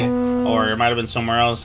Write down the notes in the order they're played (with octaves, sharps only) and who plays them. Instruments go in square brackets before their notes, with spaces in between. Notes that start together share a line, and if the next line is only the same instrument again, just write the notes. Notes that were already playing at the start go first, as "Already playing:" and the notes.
Already playing: [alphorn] B3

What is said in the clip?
Okay. or it might have been somewhere else.